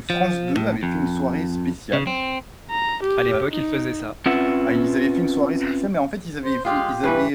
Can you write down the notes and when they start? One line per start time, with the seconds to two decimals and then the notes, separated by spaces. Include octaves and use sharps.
0.10 F3
0.56 A2
0.83 F2
1.93 C#3
2.07 C4
2.70 A#5
3.03 G4
3.51 D#4
4.26 C4 C#4 F4 B4 E5 F#5
6.44 C5
6.65 G#3 F4 G4 F5
7.04 G2 E3 B4